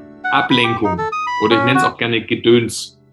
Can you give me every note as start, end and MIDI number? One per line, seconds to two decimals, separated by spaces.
0.24 0.46 78
0.50 0.64 83
0.64 0.77 67
0.84 0.93 63
0.98 1.08 69
1.12 1.26 87
1.27 1.48 83
1.51 1.72 61
1.75 1.88 66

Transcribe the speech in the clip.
Ablenkung oder ich nenne es auch gerne Gedöns.